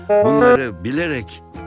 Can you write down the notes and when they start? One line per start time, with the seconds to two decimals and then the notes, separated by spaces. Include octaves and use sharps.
0.09 G#3
0.24 A3
0.41 B3